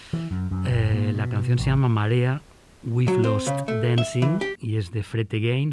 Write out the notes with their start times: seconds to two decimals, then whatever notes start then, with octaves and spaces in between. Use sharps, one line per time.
0.13 E3
0.31 F#2
0.51 F#2
0.69 F#1
0.94 A#2
1.15 B2
1.59 A1
3.08 F#3
3.24 C4
3.46 C#3
3.68 A3
3.98 E5
4.22 E3
4.41 G4